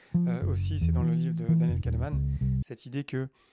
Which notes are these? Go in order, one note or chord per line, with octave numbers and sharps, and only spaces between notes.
F3
F#1
E2
E3
E3
F1
D#1
C#2
C2